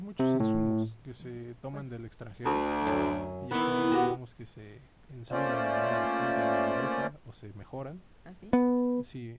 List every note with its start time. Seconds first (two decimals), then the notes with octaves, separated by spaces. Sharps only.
0.19 C3
0.40 A2
2.46 D2
2.87 F#2
3.51 D#3 E3 B3 E4
3.92 F#4 G4
5.32 A3 A#3 C#4 F4 C5 D5
8.53 B3